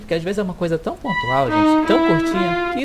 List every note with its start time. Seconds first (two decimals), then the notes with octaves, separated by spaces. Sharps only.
1.08 B5
1.48 D#4
1.88 E4
2.35 F4